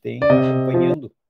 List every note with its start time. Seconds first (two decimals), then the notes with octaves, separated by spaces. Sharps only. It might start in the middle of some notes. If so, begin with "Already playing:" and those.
0.22 D5
0.30 C3 D#5
0.74 F3